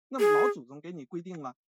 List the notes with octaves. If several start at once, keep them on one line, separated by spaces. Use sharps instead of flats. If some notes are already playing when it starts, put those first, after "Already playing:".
G#4